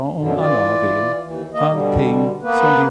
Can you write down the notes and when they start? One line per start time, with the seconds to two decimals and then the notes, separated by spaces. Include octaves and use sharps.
0.17 F#2 B2 D3
0.40 E3 F4 D5
1.23 D#2 E3
1.54 A#3 D#5
1.70 B2 D3 G3
2.42 A#3 B3 B4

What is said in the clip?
om Allah vill. Allting som vi